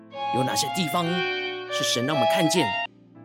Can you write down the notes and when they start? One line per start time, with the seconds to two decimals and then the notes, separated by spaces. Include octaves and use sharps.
0.13 C#5 G#5
0.66 F5
1.03 F#4 G5
1.69 D5
2.09 E5 G#5
2.55 F5 A#5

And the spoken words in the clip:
有哪些地方是神让我们看见